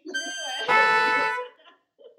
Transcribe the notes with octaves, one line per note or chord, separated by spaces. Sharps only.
G6
A4 B4